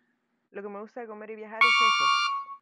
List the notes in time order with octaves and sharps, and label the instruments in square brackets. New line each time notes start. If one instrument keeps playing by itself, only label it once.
[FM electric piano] C#6 [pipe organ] D6 F6